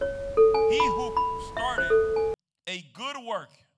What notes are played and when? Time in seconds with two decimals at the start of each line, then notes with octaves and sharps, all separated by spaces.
0.01 C#5
0.37 A4
0.54 G#5
0.80 B5
1.17 B5
1.57 E5
1.78 C5
1.90 A4
2.16 G#5